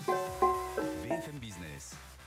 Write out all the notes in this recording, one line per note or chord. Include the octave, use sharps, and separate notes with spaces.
F#4 C#5 F#5
F#4 F#5
D#4 A#4 C#5
E4 E5